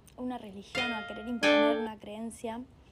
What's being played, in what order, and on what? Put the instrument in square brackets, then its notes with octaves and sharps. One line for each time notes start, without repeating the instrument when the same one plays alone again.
[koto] D#5 F5
[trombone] D4 [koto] A4 G5 G#5